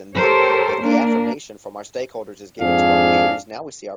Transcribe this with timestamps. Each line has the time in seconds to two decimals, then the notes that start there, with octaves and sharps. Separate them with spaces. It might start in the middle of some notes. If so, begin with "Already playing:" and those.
0.14 G4 A4 A#4 C5 C#5
0.81 A#3 D4 A#4
2.60 F2 G#2 F3 D4 G#4 F5